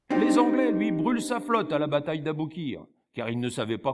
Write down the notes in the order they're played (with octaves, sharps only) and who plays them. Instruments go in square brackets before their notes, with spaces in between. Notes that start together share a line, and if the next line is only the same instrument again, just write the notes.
[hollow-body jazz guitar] C4 D4 D#4 G4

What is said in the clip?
les Anglais lui brûlent sa flotte à la bataille d'Aboukir, car il ne savait pas